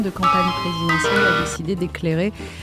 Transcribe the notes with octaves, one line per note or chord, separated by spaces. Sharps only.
C#4 D6 E6
C6
D#4 D#6 B6
B2 G3 A#4
F#6